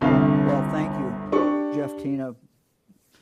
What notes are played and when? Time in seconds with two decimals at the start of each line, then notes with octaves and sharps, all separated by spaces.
0.01 G1 C2 D3 F5
1.32 D4 G4 C#6